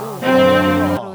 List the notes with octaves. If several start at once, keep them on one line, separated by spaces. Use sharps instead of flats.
F#2 D3 F#3 C4